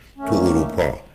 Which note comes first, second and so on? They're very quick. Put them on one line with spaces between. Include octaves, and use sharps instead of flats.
C#4 A3 D#3 A#3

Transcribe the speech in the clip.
تو اروپا